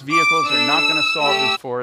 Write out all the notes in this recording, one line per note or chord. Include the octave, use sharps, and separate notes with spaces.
D6
D4 A4 E6
A3 G4 E6